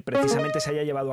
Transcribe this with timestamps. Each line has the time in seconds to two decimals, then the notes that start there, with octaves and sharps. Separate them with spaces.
0.15 C#4
0.23 G#4
0.31 A#3
0.39 D#5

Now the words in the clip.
precisamente se haya llevado